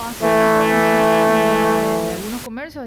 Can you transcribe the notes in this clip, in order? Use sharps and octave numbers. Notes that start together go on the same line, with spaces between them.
E3 A3